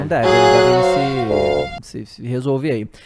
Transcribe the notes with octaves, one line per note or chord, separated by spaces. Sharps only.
F#3 G#4 F5 F#6
F#4 C5 F5
D2 F5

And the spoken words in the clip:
Não deve, eles devem se, se, se resolver aí.